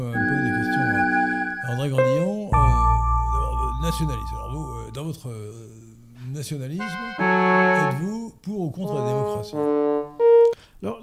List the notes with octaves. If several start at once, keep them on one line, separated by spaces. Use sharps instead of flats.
B1 G5 F#6 G#6
C5
A#1 A5 D6
C5 F#5 C6
F#3 A4 C#5 G#5
G#3
D3
A#4